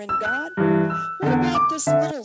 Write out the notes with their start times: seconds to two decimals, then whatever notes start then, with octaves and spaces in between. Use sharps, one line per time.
0.09 E6
0.25 F#6
0.57 G2 E3
0.90 E6
1.22 E2 D3
1.55 D6
1.87 D3 E5